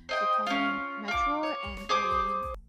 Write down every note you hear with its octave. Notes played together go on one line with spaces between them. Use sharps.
C5 D#5 G5
C#4 F4
F4 D6
C#5
G#4 C5 D6 D#6